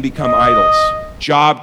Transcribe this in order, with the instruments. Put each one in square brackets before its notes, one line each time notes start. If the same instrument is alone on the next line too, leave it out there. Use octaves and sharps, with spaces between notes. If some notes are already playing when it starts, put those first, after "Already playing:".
[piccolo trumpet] D#5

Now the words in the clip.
become idols, job